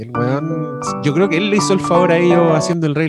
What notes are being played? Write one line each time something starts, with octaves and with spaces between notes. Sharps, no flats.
D3 D6 F#6
B3
D6
G3 C#6 E6
D4
D3 B5 D6
D6
B3 A5 C#6
F#3 D5 F#5
C#5 E5